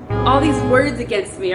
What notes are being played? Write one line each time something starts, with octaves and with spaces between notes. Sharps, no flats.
B1 A2 C4 G#4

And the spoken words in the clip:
all these words against me.